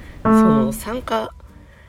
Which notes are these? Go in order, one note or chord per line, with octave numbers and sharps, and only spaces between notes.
A3